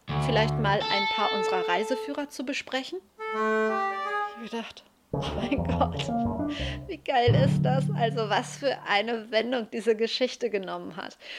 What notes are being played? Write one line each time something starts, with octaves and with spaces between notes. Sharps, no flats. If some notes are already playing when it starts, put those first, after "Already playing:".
D2
A4
A4
A3
G4
D5
G#4
C#3
D2
G3
E2
E2
C#3
A#3
F#2
D4
C2
A#2 D3 F#3